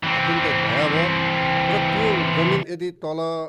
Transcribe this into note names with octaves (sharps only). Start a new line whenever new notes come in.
E3 C4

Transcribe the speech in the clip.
अत्यन्तै भयावह र त्यो जमिन यदि तल